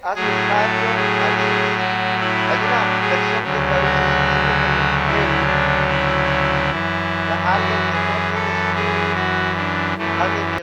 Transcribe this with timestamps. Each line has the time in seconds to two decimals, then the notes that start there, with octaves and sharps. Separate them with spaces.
0.16 A2 F#3 G#4
0.57 A4
0.97 G#4
1.38 G#4
1.79 F#4
2.20 E4
2.61 D4
3.01 G#4
3.43 D2 C#3 F#3
3.84 F#4
5.07 E4
5.47 D4
5.88 E4
6.71 F#2 E3
7.53 F#4
7.93 G#4
8.35 A4
8.76 G#4
9.15 F#4
9.57 D4
9.98 F#2 E3 A3